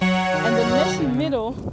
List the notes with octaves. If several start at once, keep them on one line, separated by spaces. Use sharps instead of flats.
F#3 C#5 F#5
D#3
F#3
C#3